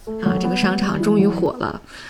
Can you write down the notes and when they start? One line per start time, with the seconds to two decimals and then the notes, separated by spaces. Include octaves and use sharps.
0.07 A3
0.26 F#3
0.44 B3
0.63 F#3
0.81 G3
1.00 E3
1.19 F#3